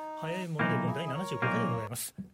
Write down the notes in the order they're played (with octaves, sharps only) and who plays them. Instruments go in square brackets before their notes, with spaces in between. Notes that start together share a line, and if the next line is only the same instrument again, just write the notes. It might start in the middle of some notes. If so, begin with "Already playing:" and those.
Already playing: [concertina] D#4
[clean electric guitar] B1 A#2 A#3 D#4 [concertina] E4
[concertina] E4 G#4
D#5
A#4 C#5
[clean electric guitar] B1 A#2 A#3 D#4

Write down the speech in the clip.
早いものでもう第75回でございます。